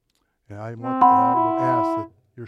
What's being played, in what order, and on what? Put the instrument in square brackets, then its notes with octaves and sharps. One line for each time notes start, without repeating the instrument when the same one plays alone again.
[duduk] C4
[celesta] F#5 B5 C6
[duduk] E4